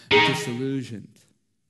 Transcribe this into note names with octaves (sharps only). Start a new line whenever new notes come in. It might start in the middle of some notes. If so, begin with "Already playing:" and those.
D#3 G#4